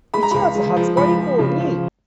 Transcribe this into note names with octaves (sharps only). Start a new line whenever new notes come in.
G#3 B5
A#5
C#2 B5
G#3
F3
C#2 B5
F3
C#3
F3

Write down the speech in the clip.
1月20日以降に